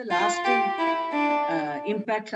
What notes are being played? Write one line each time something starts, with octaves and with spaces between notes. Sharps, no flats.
F4
G4
E4
D4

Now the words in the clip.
the lasting impacts